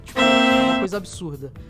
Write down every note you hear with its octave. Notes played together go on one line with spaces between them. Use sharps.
A#3 C4 C5 E5